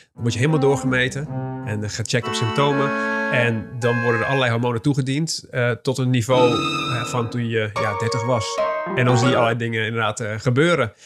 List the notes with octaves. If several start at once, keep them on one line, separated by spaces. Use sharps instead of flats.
B2
C4
C2
C3
A3 F#4 B5 E6
A3 C#4 G#5
C5 G#5
F#1 E2 D3 D#6 E6
A#4 C#5 C#6 D6
D#4 E5 C6
F3 G3
A#3 F#4 G5
E3 G#4 C#5 D#6 F6